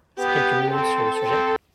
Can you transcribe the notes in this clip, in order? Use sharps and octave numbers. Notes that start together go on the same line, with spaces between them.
B3 G4
C4 A4
C4